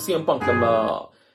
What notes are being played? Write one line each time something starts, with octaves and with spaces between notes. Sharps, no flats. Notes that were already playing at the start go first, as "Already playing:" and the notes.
Already playing: G#2
G2 G#4
F2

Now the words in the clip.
CM Punk لما